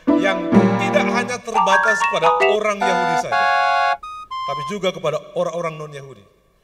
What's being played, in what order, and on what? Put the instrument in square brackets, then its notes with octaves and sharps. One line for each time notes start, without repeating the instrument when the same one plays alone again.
[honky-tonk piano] B3 D4 E4
A#2 F#3 G3 A#3
[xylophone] G5 A5 A#5 D6
A#5 B5 C#6 G6 G#6
F6 A6
A#5 C#6 A#6 E7
B4 G#5 A#5 B5 D#6
G4 E5 F#5 B6 E7 F7
[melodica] B3 F5 F#5 A5
C#5 F5 F#5 G#5
D#6
C6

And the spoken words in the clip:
yang tidak hanya terbatas kepada orang Yahudi saja tapi juga kepada orang-orang non-Yahudi.